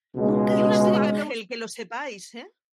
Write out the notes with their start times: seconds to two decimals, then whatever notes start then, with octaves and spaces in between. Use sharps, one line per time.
0.15 C#2 B2 G#3